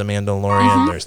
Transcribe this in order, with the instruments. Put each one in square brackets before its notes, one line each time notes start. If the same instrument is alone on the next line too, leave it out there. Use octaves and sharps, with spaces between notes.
[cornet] A#5 [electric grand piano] C#6 D#6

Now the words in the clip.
a Mandalorian. Mhm. There's